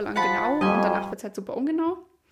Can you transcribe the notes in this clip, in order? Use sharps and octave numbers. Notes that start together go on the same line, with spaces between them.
F3 F#5 A5 B5
F2 G3 D#5 G#5